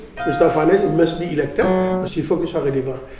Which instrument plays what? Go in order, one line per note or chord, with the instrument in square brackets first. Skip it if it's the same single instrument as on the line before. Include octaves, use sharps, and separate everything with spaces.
[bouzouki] D#4 D#5 F5
[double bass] F#3 [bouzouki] D4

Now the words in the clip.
Mr. Finance must be elected, parce qu'il faut que soit relevant.